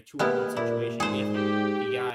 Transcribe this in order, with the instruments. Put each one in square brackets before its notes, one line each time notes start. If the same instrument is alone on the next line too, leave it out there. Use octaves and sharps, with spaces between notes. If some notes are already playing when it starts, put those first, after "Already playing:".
[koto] G#3 B3 E4 [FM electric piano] A#3 G4 F6
[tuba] A#2 [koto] E4 [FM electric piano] D5
[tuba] G#2 [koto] G#4 C5
[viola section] G4